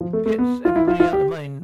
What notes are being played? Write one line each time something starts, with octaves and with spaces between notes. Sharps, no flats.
F3
A3
A3
B3
F4
E4
F4
F4
G4